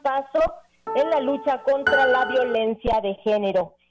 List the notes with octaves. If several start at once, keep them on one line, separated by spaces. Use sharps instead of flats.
A4
G#4 A4 F#5 F#6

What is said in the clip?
paso en la lucha contra la violencia de género.